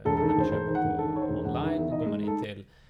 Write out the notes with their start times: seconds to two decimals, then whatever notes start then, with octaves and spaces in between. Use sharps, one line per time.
0.05 E1 A4
0.17 A4
0.21 D#3
0.29 A4
0.37 E1 C5
0.52 E1 C5
0.67 D#3
0.75 F#5
0.83 E1
0.98 D#3 A4
1.14 D#3 C#5
1.22 C5
1.29 E1
1.44 E1 F#5
1.61 D#3
1.68 E5
1.76 E2
1.91 D#4 D#5
2.06 G#3
2.22 D#4 A4